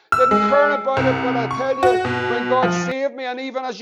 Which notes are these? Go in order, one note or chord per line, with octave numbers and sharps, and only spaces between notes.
E6
G#3
C2
C#6
F#4
B2
F3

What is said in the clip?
didn't care about it, but I tell you, when God saved me, and even as